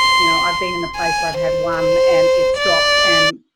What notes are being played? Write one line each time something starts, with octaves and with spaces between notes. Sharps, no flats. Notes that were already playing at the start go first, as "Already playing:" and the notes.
Already playing: C6
G#5
C5
C5
D5